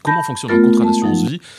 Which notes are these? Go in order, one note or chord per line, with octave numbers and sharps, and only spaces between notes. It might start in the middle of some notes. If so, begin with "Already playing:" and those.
A5 B5 G6 A#6
A3 B3 F4 A#4 A6
G#3 A5
F3 F#3 D#4